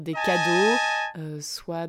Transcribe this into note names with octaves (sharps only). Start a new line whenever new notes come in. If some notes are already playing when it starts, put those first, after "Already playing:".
D#5 G#5 A5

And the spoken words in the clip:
des cadeaux, euh, soit